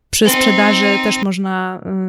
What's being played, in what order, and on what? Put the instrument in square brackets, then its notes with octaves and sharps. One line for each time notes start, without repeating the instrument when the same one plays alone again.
[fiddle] C4 D#4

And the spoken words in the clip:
przy sprzedaży też można